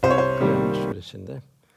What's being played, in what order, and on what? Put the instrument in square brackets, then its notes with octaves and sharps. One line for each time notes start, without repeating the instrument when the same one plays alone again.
[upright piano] C2 C5
C#5
C5
C3 D#3 G3 A#3